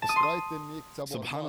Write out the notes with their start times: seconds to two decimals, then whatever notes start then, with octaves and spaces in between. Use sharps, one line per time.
0.02 A5
0.09 D#6
0.16 C6
0.23 D#6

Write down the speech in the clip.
برايتن يكسبوا سبحان 4-0.